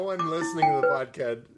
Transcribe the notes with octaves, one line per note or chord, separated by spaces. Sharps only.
D6
E4
G5
B4